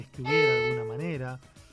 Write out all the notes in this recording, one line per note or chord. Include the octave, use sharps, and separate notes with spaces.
A4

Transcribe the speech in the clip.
es que hubiera alguna manera,